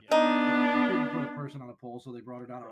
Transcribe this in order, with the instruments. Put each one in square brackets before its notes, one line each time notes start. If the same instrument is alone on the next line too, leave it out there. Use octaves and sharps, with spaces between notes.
[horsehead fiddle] B3 D4 [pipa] D#4